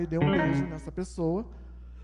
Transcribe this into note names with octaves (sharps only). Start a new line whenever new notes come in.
D3
G3
C#4
D#4
C#3